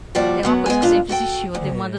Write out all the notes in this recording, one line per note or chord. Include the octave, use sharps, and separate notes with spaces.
D#2 F3 G3 F#4 D5 A5
F#2 F#3 B3
G#3 B3 G#5
A#2 G#3 D4 F4
F#4 A4 G5
D2